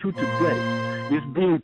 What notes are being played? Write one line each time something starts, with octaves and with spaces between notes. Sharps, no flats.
A#2 C5 C6